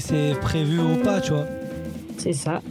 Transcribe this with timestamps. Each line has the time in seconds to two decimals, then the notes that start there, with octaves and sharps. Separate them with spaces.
0.09 C4
0.31 G3
0.78 B3
1.01 C4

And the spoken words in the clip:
c'est prévu ou pas, tu vois? C'est ça.